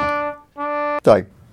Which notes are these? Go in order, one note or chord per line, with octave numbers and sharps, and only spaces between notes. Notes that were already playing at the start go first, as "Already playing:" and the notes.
Already playing: D4
D4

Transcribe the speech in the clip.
خرجنا. طيب